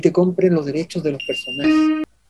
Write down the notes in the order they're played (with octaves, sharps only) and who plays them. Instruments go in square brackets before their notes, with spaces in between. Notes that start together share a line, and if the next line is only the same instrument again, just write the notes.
[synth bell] F7
D#4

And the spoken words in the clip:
te compren los derechos de los personajes.